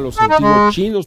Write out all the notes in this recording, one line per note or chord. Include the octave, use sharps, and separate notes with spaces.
A4
D#4
G#3